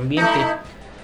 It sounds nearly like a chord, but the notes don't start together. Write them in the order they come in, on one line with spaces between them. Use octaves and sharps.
D#4 A3 E4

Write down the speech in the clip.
ambiente.